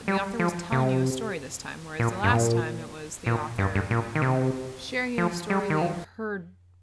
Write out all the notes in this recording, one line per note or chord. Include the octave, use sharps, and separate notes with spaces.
G3
F3
C3
A#2
G2
A#2
A#2
G2
G2
A#2
D#3
C3
F3
G3
D#3
F3